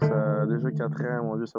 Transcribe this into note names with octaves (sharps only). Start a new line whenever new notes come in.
D3 D#3 A3